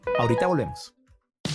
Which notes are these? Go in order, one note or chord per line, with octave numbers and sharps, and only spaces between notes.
B4
D#5
A#5
B4
G#5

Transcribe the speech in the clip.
Ahorita volvemos.